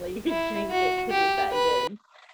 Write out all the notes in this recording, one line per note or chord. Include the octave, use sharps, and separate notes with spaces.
E4
F#4
G4
B4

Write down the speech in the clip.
Like you could drink it because it's that good.